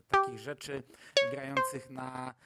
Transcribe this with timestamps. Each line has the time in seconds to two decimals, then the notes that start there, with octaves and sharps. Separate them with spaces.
0.14 G4
1.17 C#5
1.57 C5